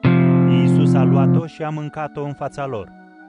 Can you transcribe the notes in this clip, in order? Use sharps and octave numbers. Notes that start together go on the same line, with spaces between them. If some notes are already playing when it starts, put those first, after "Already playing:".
C3 F3